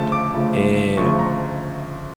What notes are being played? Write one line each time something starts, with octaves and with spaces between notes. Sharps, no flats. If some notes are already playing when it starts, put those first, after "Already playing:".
Already playing: D2 C#3 F3 A3 A5
D6
D2 C#3 F3 A3
D2 C#3 F3 A3 C#6
A#5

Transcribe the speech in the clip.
Em,